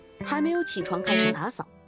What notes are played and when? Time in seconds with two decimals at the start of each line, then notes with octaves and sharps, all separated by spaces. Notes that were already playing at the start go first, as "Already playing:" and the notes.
0.21 G3 C5
0.55 G6
0.81 F#4 C#5 D5
1.07 D3 F#3 A3 D#4 C#5